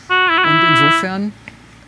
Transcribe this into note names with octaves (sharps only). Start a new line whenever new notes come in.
F#4
E4
F#4
E4